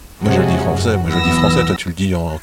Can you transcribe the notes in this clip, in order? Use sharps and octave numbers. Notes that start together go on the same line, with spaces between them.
C3 F3 G#3 C#4 F#4
F#2 F#4
B1 E2 E3 B3 E6 A#6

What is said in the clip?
moi je le dis français moi je le dis français toi tu le dis en